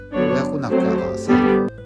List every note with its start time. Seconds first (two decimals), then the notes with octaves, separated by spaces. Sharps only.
0.13 D3 F#3 B3 D4 C#5
0.70 F#3 A3 C4 C5
1.27 D3 G3 B3